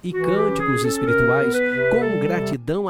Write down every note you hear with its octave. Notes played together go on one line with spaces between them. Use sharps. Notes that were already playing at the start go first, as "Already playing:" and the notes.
E3 F#4
G4
C#4
G#4
C#4
A4
C3 A#4
B3
B4
C3
G3 A4
C3